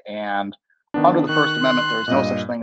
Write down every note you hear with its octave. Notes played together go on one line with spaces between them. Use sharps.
D#3 B3 D4
D#3 C#6 F#6
C6
G2 A#2 D#5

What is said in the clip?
and under the First Amendment, there is no such thing